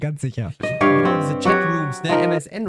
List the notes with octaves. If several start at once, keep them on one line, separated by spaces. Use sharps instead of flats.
D#5
G2 G4 C#5 F5
C4
F#3 F#4 G4 C#5
F3 D#4 A#4